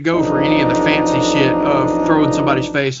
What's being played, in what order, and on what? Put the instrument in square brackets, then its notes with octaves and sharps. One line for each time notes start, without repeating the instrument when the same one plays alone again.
[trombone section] A1 F2 D4 D#4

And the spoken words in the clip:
to go for any of the fancy shit of throwing somebody's face